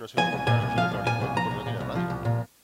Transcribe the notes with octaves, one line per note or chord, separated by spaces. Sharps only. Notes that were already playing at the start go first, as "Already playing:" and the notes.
F3 G#5
C2
A#2 G#5
C2
F3 F5
C2
A#2 G#5
C2
F3 A#5
C2
A#2
C2
F3
C2
A#2